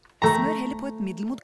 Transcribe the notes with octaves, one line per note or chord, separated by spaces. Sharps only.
A3 A#5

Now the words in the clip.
Smør heller på et middel mot